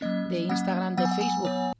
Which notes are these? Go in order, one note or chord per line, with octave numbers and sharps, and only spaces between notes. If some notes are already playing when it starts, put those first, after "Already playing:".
F#3 A#3 C#4 D#5
F#3 A#3 C#4 F#5
F#3 B3 F#5
G#5
F#5
G#5
F#3 B3 C#5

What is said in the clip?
de, Instagram, de Facebook,